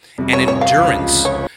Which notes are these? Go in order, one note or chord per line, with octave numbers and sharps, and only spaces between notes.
F2 C3 G3
C#5
C#5
F5
C#2 C#3 F3
C#5